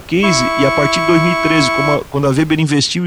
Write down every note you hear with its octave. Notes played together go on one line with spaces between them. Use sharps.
E4 C#6